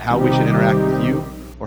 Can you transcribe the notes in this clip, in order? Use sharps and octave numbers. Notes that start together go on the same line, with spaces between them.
C3 D#3 G3 C4 D#4 G4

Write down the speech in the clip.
how we should interact with you or